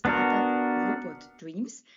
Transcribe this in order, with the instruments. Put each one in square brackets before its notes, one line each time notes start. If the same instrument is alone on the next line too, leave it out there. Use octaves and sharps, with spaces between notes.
[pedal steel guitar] B3 D4 F#4 A#4